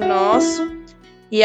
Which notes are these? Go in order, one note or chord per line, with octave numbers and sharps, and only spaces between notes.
F#4
E4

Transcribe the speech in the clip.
nosso. E